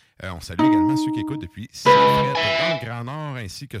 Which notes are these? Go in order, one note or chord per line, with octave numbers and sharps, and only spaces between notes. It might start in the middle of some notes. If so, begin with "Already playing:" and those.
D#4
C#2 B4
E5 G#5